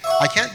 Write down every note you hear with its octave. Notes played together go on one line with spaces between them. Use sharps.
E5 F#5 C#6